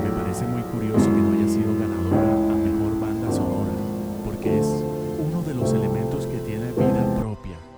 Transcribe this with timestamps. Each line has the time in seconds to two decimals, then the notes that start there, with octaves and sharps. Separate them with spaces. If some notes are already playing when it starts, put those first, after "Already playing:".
Already playing: A#1 A2 F#3
0.94 F#2 C#3 E3 G#3
2.11 C#2 C#3 E3 G#3 C#4
3.26 G#1 G#2 F3 A#3 D4
4.43 D2 D3 F3 A3
5.60 C2 C3 F3 A3
6.76 E2 C3 F3 G#3 B3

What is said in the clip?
me parece muy curioso que no haya sido ganadora a mejor banda sonora, porque es uno de los elementos que tiene vida propia.